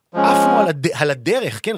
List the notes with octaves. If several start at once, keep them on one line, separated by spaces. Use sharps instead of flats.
F3 G#3 C#4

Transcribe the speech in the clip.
עפנו על, הד... על הדרך, כן?